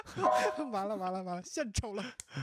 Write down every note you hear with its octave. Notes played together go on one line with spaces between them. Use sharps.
D#5 F#5 B5 C6 D#6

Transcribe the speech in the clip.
完了，完了，完了，献丑了，